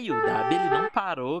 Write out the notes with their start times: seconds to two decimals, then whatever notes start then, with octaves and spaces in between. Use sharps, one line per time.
0.09 A4
0.23 G4
0.71 A4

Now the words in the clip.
e o Dab ele não parou,